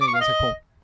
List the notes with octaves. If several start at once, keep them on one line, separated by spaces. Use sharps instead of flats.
D6
C#6
F5
D#5